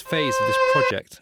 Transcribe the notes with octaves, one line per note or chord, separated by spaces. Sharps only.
C5